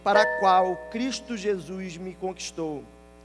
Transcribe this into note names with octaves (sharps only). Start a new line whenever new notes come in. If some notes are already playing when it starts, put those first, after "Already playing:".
B4 D#5 A#5 A6 A#6